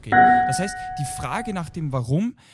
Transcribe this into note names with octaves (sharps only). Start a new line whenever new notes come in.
F#5 F#6 G#6 A#6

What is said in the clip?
gehen? Das heißt, die Frage nach dem Warum